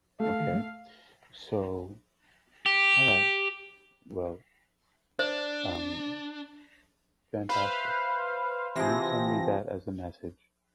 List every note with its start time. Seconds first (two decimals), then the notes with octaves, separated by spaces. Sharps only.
0.20 A3 F5
2.66 G4
5.19 D4 C5
7.49 B4 C5 E5 F5 B5
8.76 C3 E3 F3 C4 G#4 A#6